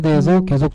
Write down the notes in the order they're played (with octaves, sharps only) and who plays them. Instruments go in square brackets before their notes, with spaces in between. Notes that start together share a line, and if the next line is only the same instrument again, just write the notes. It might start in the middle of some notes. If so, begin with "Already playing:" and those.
[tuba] F#3